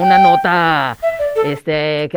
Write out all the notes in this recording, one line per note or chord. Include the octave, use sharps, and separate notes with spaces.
G5
E5
D5
A4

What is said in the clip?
una nota este,